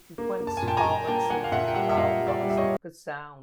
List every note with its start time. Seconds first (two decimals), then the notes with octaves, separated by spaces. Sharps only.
0.18 A#3
0.40 A#3
0.47 A5
0.57 G#5
0.62 A#2
0.68 G5 A5
0.77 G#5 A#5
0.85 A#2
1.07 A#3 G5 A5
1.30 A#3 F#5 G#5
1.44 F5
1.52 A#2 E5 F#5
1.68 G5
1.75 G3 E5 F#5
1.89 E5
1.97 A#2 D#5 F5
2.20 G3
2.27 D5 E5
2.43 G3
2.50 E5
2.57 C#5 D#5